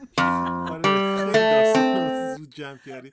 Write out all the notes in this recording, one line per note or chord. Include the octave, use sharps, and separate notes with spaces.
F2
G3
A3
C4